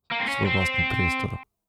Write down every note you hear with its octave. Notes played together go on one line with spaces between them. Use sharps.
A#3
C4
C#4
C4